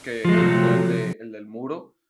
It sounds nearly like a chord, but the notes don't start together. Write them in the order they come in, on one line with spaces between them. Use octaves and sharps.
F3 G#3 A3 F#3 C3